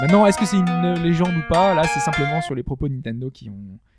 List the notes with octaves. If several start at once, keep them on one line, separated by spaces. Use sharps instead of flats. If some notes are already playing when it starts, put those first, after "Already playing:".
Already playing: F5
D#4
B3
B3
B3
A#3
A#3 A#5
A#3 G#5
F4 F5